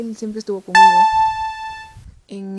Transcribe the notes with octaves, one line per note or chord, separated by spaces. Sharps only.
A5